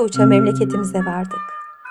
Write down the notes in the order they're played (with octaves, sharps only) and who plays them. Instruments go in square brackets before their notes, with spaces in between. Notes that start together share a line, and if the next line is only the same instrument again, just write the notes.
[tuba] C3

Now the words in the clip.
uça memleketimize vardık.